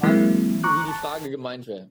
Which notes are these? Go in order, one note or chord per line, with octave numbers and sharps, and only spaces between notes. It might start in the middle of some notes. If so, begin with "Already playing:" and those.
E3 F#3 G#3 A#3 C4 E4
A#5 C#6 D6 F#6
A5